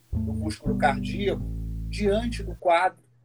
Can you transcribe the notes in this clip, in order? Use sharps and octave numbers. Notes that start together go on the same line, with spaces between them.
D#2 G#2 A3
G1 B2 G3 B3
A1